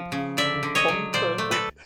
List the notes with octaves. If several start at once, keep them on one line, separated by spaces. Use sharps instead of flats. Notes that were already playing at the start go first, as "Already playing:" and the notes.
Already playing: F3
C#3
D3 D5 E5
D3
C#5 D#5
F#3
A#2 C5 D5
A3
A4 B4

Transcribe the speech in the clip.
com ponta